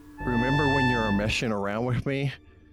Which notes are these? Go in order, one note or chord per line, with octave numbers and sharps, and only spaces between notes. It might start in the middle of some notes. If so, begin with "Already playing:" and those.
G1 A5